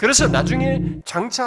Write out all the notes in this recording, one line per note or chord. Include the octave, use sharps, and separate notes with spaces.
A#1 D3 D#3 F3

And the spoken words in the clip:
그래서 나중에 장차